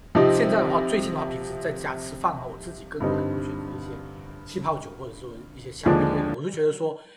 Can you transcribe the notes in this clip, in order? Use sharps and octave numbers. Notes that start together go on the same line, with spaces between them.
C3 F3 C4 D#4 G4
G2 D3 G3 C4 D#4
D#2 D3 F3 G#3 D4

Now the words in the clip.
现在的话，最近的话，平时在家吃饭的话，我自己更多可能会选择一些气泡酒或者说一些香槟类的，我就觉得说